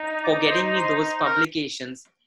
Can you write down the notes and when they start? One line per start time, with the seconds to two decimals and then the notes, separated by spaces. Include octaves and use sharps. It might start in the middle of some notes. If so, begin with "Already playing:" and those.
Already playing: D#4
0.24 D5
0.50 C5
0.75 C5
1.26 A#4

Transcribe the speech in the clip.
for getting me those publications,